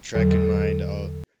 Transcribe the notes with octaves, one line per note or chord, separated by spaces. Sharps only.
E2 D3 F#3 A4
A4